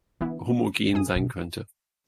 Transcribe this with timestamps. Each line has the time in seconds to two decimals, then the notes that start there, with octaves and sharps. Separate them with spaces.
0.21 D3 E3 B3 E4
0.94 F#2 G#4 D#6
1.16 B2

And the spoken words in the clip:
homogen sein könnte?